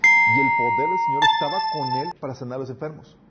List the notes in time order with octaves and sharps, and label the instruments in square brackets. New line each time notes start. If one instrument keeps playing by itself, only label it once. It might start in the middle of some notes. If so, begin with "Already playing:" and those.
[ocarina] A#5 [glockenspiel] C7
[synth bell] A5